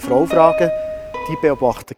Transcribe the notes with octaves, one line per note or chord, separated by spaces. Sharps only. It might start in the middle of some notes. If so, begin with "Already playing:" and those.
C#4
D#5
B4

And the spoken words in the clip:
Frau fragen, die beobachten